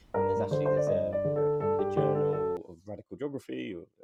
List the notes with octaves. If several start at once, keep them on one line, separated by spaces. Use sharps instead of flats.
G2 A#4
D3 C5
C5
D5
G2 D#5
D5
D3
A4
G2 A4
G4
D3 G4
A4
A4